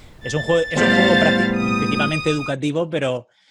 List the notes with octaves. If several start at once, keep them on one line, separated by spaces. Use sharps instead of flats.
A6
A2 G3 B3 C5 F5 A6
D#6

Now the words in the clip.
es un juego, es un juego principalmente educativo, pero,